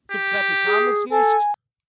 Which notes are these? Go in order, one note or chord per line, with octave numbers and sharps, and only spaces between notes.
G4
G#4
A4 G#5